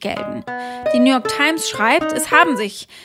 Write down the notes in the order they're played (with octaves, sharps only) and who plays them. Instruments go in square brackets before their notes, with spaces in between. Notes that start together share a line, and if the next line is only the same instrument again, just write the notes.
[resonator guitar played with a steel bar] G#3
B3
D#5
A4
C5
D#4
B4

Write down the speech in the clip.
gelten. Die New York Times schreibt, es haben sich